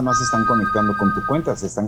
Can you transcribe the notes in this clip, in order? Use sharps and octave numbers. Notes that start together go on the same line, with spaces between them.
D#6 G6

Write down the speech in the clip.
más se están conectando con tu cuenta, se están